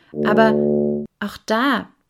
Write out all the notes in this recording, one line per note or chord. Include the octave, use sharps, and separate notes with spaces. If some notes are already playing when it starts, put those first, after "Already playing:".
D2